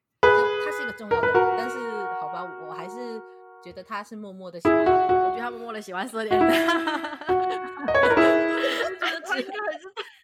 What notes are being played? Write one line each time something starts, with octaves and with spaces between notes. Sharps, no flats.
G#4 B4
A#4
B4
F#4 A#4
E4 G#4
F#4
F#4
F#4
E4
F#4
D#5
C#5
B4
A#4
E4 G#4